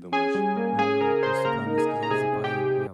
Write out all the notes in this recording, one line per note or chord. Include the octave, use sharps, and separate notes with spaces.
C#4 G#4 G#5
G3
A#3
C#4 G#4 G#5
C#3 A#4 A#5
C#3 C5 C6
A#3 A#4 A#5
D#4
G#4 G#5
D#4
A#5
C3 G#4 G#5
C4
G4 G5
C3